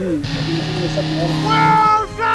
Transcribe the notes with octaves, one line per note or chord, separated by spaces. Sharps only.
D#3 C#4